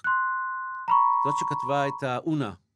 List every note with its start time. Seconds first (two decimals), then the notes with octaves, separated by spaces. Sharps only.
0.04 C6 F#6
0.88 A#5 B5 C#6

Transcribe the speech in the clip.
זאת שכתבה את האונה,